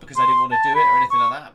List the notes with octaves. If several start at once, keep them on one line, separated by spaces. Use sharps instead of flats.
C6
A5
B5
C#6